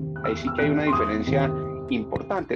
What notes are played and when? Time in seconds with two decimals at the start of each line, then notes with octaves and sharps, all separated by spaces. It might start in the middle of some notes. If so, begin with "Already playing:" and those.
Already playing: E2 C3 D#3
0.16 F#6
0.24 E2 E6
0.47 E6
0.58 C3 D#3 F#6
0.87 C6
0.93 E2 D#6
1.27 C3 D#3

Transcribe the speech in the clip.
Ahí sí que hay una diferencia importante.